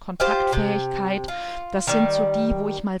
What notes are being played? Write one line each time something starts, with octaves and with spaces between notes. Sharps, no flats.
F4 G4 C5
C3
F4
D#3 G3